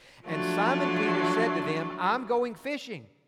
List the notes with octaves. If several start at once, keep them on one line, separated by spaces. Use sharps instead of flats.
F3 F#3 A3 D4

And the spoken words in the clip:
And Simon Peter said to them, I'm going fishing.